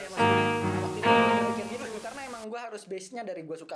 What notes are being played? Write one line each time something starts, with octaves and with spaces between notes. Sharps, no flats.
G#2 D#3 F#3 A#3
G2 D#3 F#3
A2 F3 G#3 A#3